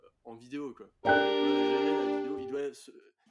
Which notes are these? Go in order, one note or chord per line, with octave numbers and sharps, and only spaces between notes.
D4 G4 A#4 D5 G5 F#6